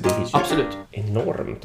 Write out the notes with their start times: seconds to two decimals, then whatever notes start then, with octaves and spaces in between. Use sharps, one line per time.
0.04 A#2 G4 D#5
0.36 F3 F4 C#5
0.50 G2 D4 A#4 G5